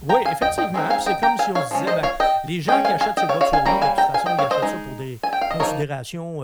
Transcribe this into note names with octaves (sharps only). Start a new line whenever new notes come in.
G5 A#5
F5 G#5
D#5 G5
D#5 G5
G#3 C4 D#4
F5 G#5
D#5 G5
G5 A#5
F5 G#5
C#5 F5
F3 G#3 C#4
C5 D#5
C#5 F5
D#5 G5
G#3 C#4 D#5 G5
F5 G#5
F5 G#5
D#5 G5
C#5 F5
C#5 F5
F5 G#5
G3 A#3 C#4 A#5
F5 G#5
G5 A#5
F5 G#5
D#5 G5
C#5 F5
C5 D#5
G#3 D#4
G#5
G5
F5
D#5
F3 A#3 D#4 A#4 C#5